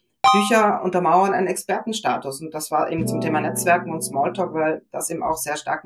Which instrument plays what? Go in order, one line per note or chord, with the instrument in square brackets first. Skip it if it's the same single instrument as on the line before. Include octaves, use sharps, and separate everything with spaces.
[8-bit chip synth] G5 C6 D#6
[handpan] B2 G3 A3